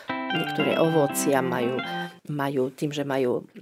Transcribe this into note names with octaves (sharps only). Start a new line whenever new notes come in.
C4 E4
G5
D3 F5
G5
G3 C4 E4 F5
E5
D3 G5
G3 C4 E4
F3
A3 C4
F5
F3 G5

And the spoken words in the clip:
niektoré ovocia majú, majú tým, že majú